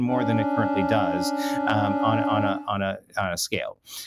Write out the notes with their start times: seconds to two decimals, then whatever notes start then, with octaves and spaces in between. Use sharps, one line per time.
0.05 C#4 D4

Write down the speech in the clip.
more than it currently does um, on on a on a on a scale.